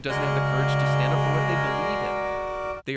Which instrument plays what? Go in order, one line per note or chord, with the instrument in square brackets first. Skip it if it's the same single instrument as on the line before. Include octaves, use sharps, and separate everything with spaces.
[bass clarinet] C#3 [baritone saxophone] G#3 [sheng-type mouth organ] F#4 A#4 D5